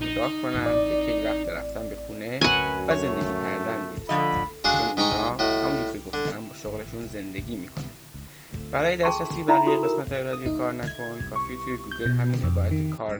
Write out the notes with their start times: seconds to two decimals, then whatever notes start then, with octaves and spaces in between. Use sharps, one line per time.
0.01 D#4
0.66 D5
2.41 F#2 F#3 B4 F#5 G#5
2.91 A3 C#5
4.09 D3 F3 D#5 B5
4.64 G#3 D4 F#4 G#4 F5 F#5
4.97 G#2 D#4 D#5 G5 A#5 C#6
5.39 A2 F#4 D#5
6.13 D3
9.03 G#4 G5 A5 C6 C#6
9.48 D#4 E4 E5 G#5 A#5 B5
9.66 E4 F#4 A4
9.83 A#4
10.33 D#6
10.46 D#4
10.87 G#6
11.36 C#6
11.91 G6
12.06 B2
12.43 F2
12.71 D#3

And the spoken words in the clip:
نگاه کنن که کی وقت رفتن به خونه و زندگی کردن می‌رسه. چون اونا همونجور که گفتم با شغلشون زندگی می‌کنن. برای دسترسی بقیه قسمت های رادیو کار نکن کافی توی گوگل همین عبارت کار